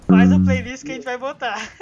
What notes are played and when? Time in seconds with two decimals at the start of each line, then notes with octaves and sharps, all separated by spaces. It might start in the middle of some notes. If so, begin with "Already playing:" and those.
0.09 F#2